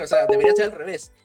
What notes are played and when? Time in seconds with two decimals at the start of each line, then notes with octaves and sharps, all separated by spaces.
0.13 D#5
0.29 G#4
0.44 G#4